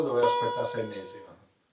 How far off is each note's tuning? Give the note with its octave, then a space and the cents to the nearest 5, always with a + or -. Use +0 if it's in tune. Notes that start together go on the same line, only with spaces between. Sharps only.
B4 -30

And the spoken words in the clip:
doveva aspettare sei mesi. no?